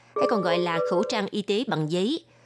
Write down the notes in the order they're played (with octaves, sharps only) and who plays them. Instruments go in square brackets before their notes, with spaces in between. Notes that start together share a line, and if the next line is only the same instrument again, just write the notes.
[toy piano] G#4 [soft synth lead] D5
[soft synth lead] C5
[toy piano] B4 [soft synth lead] D5
[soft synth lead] C5